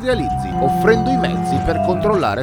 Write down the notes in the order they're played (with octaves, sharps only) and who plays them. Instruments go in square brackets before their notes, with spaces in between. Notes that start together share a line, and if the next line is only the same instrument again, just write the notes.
[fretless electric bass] C2 [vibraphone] F#5
[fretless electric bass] C2
[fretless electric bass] F3 [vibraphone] F#5
[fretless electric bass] F3
[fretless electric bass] C2 [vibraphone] F#5
[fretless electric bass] F3
[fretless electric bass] G#3 [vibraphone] F#5
[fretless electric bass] G2
[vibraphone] F5
[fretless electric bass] G2 [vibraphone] E5
[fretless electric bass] E3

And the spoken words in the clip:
realizzi, offrendo i mezzi per controllare